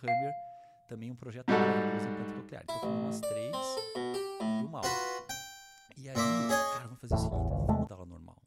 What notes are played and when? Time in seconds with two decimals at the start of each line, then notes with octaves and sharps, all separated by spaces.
0.08 F5
1.48 G#2 G3 D#4 F#4 A4
2.69 E4
2.83 A1
3.23 D5
3.53 C4
3.77 A4
3.95 B2
4.14 G4
4.40 A2
4.83 F4 F#4 B4
5.29 G5
6.15 A#2 A#3 E5 D6
6.49 G#4 C#5 D#5 G#5
7.11 E1 D2 A2 E3
7.31 A1 E2
7.50 G#1 C#2
7.68 E2 C3 G#3 A3